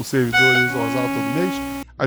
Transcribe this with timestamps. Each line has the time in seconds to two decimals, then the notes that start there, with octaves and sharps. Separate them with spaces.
0.34 F#5
0.70 C#4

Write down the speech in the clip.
o servidor e o Zorzal todo mês, a